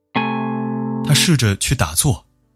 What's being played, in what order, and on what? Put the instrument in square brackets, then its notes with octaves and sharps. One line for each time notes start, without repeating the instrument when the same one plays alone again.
[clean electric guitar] C3 A3 G#5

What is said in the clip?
他试着去打坐，